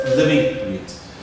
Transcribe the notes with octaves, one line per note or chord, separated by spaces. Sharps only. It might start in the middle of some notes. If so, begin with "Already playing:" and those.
Already playing: C5